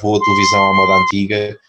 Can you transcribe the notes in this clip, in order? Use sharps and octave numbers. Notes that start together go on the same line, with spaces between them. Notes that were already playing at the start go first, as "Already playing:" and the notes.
C6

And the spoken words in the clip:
boa televisão à moda antiga,